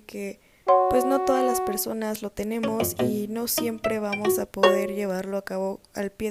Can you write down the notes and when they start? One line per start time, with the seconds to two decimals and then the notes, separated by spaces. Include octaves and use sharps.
0.68 F#4 C#5 F#5 C6
2.64 C#4
2.80 F2
3.00 B2
3.58 D#4
3.84 E5
4.13 G5
4.25 F#4
4.63 F#4 C#5